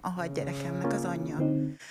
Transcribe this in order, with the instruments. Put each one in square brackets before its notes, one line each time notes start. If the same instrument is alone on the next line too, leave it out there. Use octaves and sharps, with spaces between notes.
[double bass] C#3
[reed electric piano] A#3 C#4 F4
[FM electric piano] D3 C4 D#4